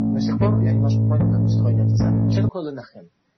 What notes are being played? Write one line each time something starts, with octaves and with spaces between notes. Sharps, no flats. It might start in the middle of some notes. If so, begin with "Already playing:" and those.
Already playing: A2 F3 A3 C#4
A2 F3 A3 C#4
A2 F3 A3 C#4
A2 F3 A3 C#4